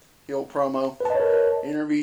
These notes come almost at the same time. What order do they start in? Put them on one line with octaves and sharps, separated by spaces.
B4 A5 D#5 C#5 A#4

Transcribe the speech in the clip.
heel promo interview.